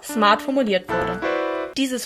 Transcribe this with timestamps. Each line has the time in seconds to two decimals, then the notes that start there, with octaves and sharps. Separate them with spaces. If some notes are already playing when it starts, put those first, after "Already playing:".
0.09 D4
0.88 B1 E4 A4 A5 F#6
1.22 E4 F#4 B4 C5 D5 E5